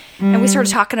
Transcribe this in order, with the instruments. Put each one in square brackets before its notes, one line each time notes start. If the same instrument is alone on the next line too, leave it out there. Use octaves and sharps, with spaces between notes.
[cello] G3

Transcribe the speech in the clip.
and we started talking